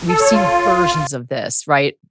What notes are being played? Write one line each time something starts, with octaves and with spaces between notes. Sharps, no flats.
A4
C#5
F4